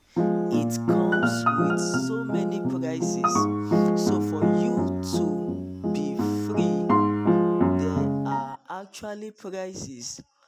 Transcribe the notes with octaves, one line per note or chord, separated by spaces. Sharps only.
F3 G#3
A#2
F3 G#3
F#6
A#2 F6
D#6
F3 G#3
F6
C3 F6
F3 G#3
C3
F3 G#3
D#6
G#2 C#6
F3 G#3
G#2
F3 G#3
F#2
F3 G#3
F#2
F3 G#3
G#2
F3 G#3
G#2 C6
F3 G#3
F#2
C#3 G#3
A#5